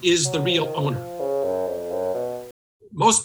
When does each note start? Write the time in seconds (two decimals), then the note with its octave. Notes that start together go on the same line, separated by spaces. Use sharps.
0.25 F#3
0.48 F3
0.62 D#3
0.76 F3
1.20 C#3
1.44 F#2
1.67 F2
1.91 F#2
2.14 B2